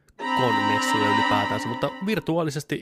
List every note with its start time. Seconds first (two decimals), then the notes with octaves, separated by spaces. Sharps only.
0.21 C4 D4 A#5 B5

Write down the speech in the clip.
kon-messuille ylipäätänsä, mutta virtuaalisesti